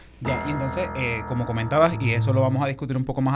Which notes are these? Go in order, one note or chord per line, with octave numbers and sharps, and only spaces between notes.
E1 C7
A2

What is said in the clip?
Ya, y entonces, eh, como comentabas, y eso lo vamos a discutir un poco más